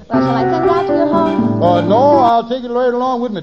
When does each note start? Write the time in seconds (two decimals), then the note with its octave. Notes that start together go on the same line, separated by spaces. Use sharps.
0.13 C3
0.38 F#4
0.63 G4
0.89 D4
1.13 G3
1.38 A2
1.63 D4
1.87 G3
2.12 E4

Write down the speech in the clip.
Well, shall I send it out to your home? Uh, no, I'll take it right along with me.